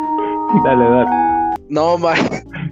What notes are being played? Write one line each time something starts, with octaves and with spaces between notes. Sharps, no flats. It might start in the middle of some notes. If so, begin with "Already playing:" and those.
Already playing: D#4 A#5
G#4
B3 A#5
B3
F#5
E4 G#5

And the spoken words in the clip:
Dale, dale. No, ma.